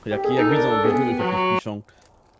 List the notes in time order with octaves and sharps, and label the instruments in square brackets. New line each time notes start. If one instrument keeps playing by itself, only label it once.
[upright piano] G4
G#4
[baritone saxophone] D#4 [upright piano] A4
[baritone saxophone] D4 [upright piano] A#4
[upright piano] A4
[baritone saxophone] B3 [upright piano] G#4
[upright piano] G4
[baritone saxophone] F#3 [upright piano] F#4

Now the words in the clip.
jak, jak widzą Wiedźminów, jakich piszą,